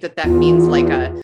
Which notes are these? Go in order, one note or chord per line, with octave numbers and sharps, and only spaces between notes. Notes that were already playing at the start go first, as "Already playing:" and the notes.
E2 F4